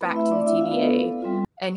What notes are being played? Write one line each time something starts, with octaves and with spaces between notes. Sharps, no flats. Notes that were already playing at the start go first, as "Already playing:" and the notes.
A3 C4 E4 B4 B5
E4 E5
D4 D5
E4 E5
F4 F5
B3 B4
A4
G3 C4 F4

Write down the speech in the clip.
back to the TVA and